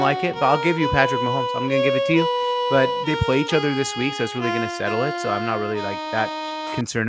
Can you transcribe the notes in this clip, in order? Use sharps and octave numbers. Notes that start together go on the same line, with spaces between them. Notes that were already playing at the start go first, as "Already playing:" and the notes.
Already playing: F#4
A#4
B4
C#5
B4
A#4
G#4
F4
F4
D#4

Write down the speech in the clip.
like it, but I'll give you Patrick Mahomes. I'm going to give it to you. But they play each other this week, so it's really going to settle it. So I'm not really like that concerned